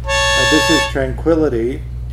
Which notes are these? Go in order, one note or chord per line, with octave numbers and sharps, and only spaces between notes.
C#5 A5